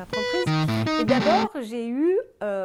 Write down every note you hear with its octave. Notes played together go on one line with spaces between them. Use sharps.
B4
D#3
A2
D#4
C#2 B3
A3 G4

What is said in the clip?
entreprise. Et d'abord, j'ai eu